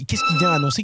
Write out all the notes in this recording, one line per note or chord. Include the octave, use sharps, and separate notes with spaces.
E6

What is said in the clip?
qu'est-ce qu'il vient annoncer?